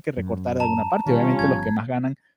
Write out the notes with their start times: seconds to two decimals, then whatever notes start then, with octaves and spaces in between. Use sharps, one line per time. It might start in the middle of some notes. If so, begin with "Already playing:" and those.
0.17 F#2
0.60 A5 A#5
1.06 B2 D#3 G3 C#4 F4
1.39 G1 F3 B3 G#6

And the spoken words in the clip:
que recortar de alguna parte. Obviamente los que más ganan